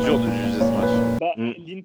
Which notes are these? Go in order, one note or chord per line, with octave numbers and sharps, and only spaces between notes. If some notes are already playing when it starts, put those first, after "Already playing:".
Already playing: A#2 B4
A#2
A#2
A#2
A#2 C#5
A#2
B4
A#2